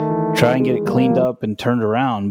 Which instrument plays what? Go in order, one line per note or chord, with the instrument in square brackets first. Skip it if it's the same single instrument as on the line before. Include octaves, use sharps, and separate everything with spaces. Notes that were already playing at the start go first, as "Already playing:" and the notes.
Already playing: [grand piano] D#3 [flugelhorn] A3
[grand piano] E3
G#3
[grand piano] G3 [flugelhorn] A#3
[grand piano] F3